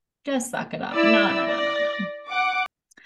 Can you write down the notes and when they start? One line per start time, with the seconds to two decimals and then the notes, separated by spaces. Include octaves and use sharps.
0.94 E4 D5 E6
1.46 D5 A#6
2.27 F#5 D6